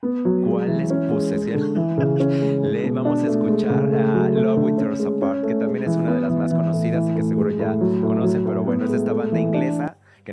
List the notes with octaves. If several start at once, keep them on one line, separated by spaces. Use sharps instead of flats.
B3
F#3
G#3
E3
C#4
G#3
G#3
D3
E3
C#3
C#4
G#3
G#3
B2
D4
A3
G#3
C#3
A3
F#3
A3
D3
C#4
G#3
C#4
A3
G#3
E3
B3
E3
E3
A2
E3
A2
G#3
A2
F#3
A2
F#3
A2
B3
G#3
A3
E3
D4